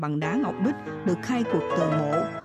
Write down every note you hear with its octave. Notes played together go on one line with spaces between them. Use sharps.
E2 G#4
B2
G#2
D#3
A2
E3
B4
E2 A4
B4
C#3 E3 C#5
D#5
A2 E5
E3 E5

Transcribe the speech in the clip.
bằng đá ngọc bích được khai quật từ mộ,